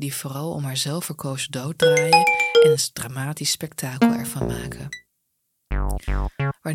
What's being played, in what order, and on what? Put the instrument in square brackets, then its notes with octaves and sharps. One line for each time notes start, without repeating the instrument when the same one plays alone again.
[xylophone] B4
C7
G#5
D7
D7
A#4
[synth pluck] A#3
A#1
B6
[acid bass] G1
G1
C#3